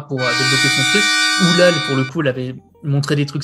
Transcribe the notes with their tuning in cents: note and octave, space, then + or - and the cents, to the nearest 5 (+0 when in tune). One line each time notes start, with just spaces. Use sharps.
D#4 +0 F#5 +0 D6 -5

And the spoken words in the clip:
pour euh, développer son truc, où là, pour le coup, elle avait montré des trucs